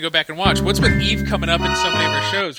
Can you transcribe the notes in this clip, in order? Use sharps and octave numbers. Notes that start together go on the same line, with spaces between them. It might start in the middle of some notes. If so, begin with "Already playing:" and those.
C#2 G3
G6 A6 C7
F#4 E5 A#5 D#6 F#6
G#2 G#3